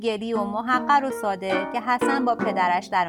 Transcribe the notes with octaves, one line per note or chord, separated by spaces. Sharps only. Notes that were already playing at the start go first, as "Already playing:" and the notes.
A#3
A#3 D#4
A#4
C#4 D#4 F#4 D5 F#5 G5
A#3 D4 F4 A#4 B4
G3 A3 C4 F#4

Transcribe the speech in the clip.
گلی و محقر و ساده که حسن با پدرش در